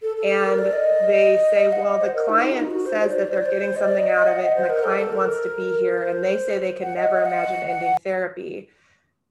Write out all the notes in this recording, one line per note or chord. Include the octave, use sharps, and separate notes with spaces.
A4
A4
A4
A#4
D5
D#5
F#5
D#5
C5
A#4
D#4
D#4
F#4
D#4
F#4
C5
C5
D5
C5
D5
C5
D5
C5
D#5
D5
D#5
D#5
F#5
D#5
C5
A#4
A4
A4
A#4
C5
F#5
D#5
D#5
F#5
F#5